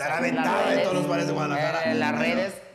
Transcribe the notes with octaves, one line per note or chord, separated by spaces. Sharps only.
E2 C4
G3 A3 D5
D3 F#3 D4
D#2 A#2 C#4
D1 B3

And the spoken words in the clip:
Estará ahí en todos los bares de Guadalajara. En las redes,